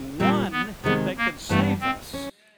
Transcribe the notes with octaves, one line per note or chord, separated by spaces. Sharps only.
A#2 G3 A#3 C4
B3
C3 D#3 G#3 B3
A#3
G2 E3 G3 A3 B3 D4
C4
C#4